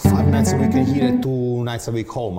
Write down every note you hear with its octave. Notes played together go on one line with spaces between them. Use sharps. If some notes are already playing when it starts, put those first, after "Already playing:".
F#2 D3 G3
A3
G3
A3
F#3
A3
C4
C4
B3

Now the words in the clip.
Five nights a week in here, two nights a week home.